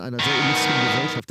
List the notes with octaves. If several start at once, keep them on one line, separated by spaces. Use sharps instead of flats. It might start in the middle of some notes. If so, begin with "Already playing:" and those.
D#3 B3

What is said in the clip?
einer sehr illustren Gesellschaft.